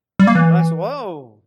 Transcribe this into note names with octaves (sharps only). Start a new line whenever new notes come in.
G3
A#3
E3